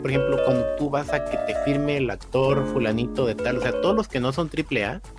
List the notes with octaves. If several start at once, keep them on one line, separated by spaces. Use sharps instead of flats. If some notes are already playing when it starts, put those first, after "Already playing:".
Already playing: A#3 D4 F#4 A4
B4 C#5
C#5 D#5
D5 E5
D#5 F5
D5 E5
A3 D4 F4 G#4 C5
B4
C5
B4 C#5